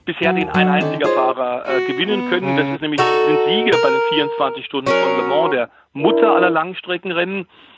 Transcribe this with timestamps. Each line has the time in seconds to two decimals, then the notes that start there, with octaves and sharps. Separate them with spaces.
0.23 F#3
0.41 D#2
0.54 F#3
0.81 D3 D#3 C#4 A4
1.04 F4 G#4 C5 C#5 D#5
1.66 F#4
2.07 B3
2.43 C#3
2.98 D#4 F#4 A4
3.72 A#4
4.86 F#3 C#4 A#4
6.00 D4 E4 A#4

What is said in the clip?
Bisher ihn ein einziger Fahrer äh, gewinnen können. Das ist nämlich sind Siege bei den 24 Stunden von Le Mans, der Mutter aller Langstreckenrennen.